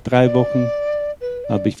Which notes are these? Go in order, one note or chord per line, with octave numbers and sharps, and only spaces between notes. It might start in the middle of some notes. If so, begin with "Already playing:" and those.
D5
B4
D5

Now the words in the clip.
drei Wochen habe ich